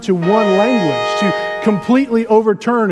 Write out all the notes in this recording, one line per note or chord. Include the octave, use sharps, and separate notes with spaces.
F#4 G#4 A#4 D#5